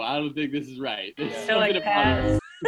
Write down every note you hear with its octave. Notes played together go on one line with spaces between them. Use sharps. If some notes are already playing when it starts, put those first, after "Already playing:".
A#3 G#4
D#5
F1 C3 C5 D#5 F#5
G1 G#2